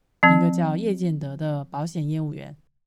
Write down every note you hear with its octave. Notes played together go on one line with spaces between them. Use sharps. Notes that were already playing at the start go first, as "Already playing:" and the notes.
F3 C4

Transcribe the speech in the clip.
一个叫叶建德的保险业务员。